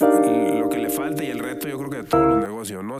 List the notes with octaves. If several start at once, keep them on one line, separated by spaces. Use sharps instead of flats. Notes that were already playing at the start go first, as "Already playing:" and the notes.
D4 D#4 G4 A#4 D5 F5
D2 E4 A#4 F5 E6